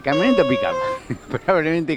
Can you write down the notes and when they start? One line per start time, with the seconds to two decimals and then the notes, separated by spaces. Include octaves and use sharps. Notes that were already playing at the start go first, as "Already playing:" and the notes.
0.12 C#5
0.72 C5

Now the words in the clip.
¿Camioneta o pickup? Probablemente